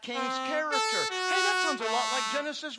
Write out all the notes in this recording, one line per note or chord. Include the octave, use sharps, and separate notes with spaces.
C4
A4
F#4
A3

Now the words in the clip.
king's character. Hey, that sounds a lot like Genesis